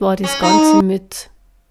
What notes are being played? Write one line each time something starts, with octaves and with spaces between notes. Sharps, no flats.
C#4
D#4